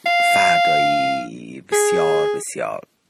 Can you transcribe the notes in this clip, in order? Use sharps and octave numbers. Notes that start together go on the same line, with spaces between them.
F5
G#4